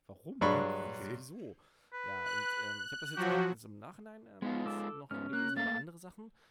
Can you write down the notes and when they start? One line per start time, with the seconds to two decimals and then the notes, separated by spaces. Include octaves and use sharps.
0.41 G2 F#3 G#3 D4 B5 C#6
1.93 B4
2.25 F#6
3.16 F3 F#3 F#4 G4
4.42 G#3 B3 D#4 F4
4.66 A4 D6 E6
5.11 G#2 B3 C#4 F6
5.33 A#3 F#6
5.56 A3 A#3 F5 A6